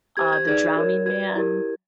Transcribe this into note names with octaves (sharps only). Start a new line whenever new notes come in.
G4 C5 G#6
G#6
D#4 G#4 B4 D5 G#6
F#4 A#4 C#5
F#4 B4 D5 G#6
E4 G4 A#4